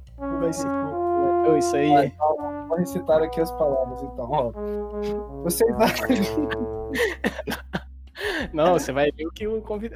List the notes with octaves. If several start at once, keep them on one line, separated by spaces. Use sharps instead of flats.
C#4
C#4
F4
D4
C#4
B3
G#3
G#3
C#3
B2
A2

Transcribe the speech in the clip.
Vai se fuder, mano. Ô, isso aí. Ah, então, vou recitar aqui as palavras, então. Ó. Vocês acham Não, você vai ver o que o, convid...